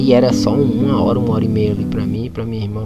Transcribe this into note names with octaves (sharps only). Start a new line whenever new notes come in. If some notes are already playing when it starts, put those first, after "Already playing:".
Already playing: B2 G#3 B3
G#2 G#3 B3 D4
G#2 G#3 B3 D4
F#2 D3 F#3 B3
F#2 D3 F#3 B3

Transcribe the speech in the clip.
E era só uma hora, uma hora e meia ali pra mim, pra minha irmã